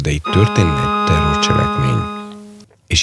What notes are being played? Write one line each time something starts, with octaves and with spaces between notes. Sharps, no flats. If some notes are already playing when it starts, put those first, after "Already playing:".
G#3 D#6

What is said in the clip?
de itt történne egy terrorcselekmény, és